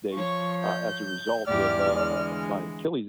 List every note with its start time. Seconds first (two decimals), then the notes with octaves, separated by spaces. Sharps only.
0.14 F3 C#5 C#6
0.64 G6
1.48 E2 G#2 E4 G4 D5 F6
1.91 D3 E3 G#3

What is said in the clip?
days uh, as a result of uh, my Achilles